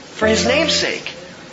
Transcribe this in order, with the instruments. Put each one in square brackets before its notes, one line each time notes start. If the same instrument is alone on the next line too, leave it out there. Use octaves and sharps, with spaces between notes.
[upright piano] F2 [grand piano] D5
[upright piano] F2 [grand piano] D5